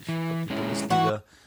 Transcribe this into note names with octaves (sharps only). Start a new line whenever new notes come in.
E3
G#3 C#4 E4
E3 F#4